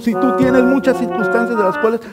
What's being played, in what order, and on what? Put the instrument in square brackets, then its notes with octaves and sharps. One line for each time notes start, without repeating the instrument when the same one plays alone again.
[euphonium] F#3 [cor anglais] B3
[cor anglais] F4
[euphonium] F3
[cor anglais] F#4
F#4
[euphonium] F#3 [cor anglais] F4
[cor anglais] D#4
D4